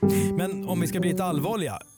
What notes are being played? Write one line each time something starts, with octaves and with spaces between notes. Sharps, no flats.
G2 D#3 F#3 G3 A#3
A#2 F#3 A#3 D4 F4
F#3
C#3 F3 A#3 D4